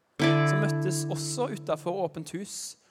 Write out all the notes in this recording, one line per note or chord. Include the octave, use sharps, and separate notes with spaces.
D3 E4 D5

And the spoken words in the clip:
Som møttes også utafor åpent hus,